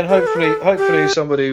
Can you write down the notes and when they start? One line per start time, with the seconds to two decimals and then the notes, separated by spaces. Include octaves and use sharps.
0.09 A4
0.18 B4
0.27 A4
0.36 B4
0.44 A4
0.78 G4